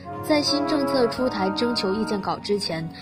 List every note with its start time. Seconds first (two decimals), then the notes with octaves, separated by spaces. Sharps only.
0.05 G#2 C#3 F4
0.45 C#3 C#4 E4
1.18 D3 D#4 F6